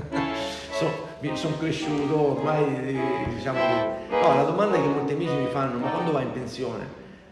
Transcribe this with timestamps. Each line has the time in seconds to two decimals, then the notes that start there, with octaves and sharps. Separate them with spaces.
0.11 C#4 E4 A4 C#5 F5
0.69 E4 A4 C#5 E5
1.26 C4 D#4 G4 C5 D#5
1.83 A#3 D#4 G4
2.39 B3 D#4 G#4
2.97 C#4 E4 G#4
3.53 E4 A4 C5 E5 G5
4.10 A#3 D#4 G#4 B4
4.68 C#4 F#4 A#4
5.24 F#4 B4 D#5
5.81 D#4 F#4 A4 D5 G5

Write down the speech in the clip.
sono son cresciuto ormai diciamo così. No la domanda che molti amici mi fanno ma quando vai in pensione?